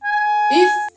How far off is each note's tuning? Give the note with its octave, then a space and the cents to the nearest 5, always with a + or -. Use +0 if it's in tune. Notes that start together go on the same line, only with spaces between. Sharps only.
G#5 +15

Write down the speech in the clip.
If